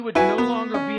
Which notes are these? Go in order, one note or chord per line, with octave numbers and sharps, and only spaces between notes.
E4 F#4 B4 G#5
B3
C#4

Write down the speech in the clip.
would no longer be